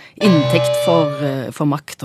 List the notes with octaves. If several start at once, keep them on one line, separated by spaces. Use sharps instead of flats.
D5 C6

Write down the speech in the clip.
inntekt for, eh, for makt?